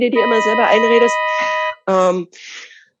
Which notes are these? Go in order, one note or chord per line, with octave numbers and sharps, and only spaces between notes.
D#5 B5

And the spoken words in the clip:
du dir immer selber einredest. Ähm,